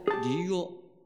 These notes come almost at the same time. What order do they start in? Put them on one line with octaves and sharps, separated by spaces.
G#4 A5 G4